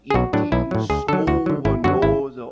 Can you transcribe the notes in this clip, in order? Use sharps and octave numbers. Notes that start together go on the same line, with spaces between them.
G#4
B1 F#4
A2 F#3 D4
B1 E4
A2 F#3
D2 G#4
D3 F#3 A4
D2 F#4
D3 F#3
G#1 E4
F#2 D3 F#3 F#4
G#1 E4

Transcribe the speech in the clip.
i din store nåde